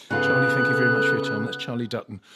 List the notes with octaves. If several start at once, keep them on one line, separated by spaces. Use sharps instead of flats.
C#3 B3 F4 A4 F#6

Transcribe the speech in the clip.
Charlie, thank you very much for your time. That's Charlie Dutton,